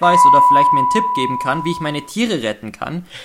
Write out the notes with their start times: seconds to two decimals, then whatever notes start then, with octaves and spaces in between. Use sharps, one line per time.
0.03 B5 C6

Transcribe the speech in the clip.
weiß oder vielleicht mir einen Tipp geben kann, wie ich meine Tiere retten kann.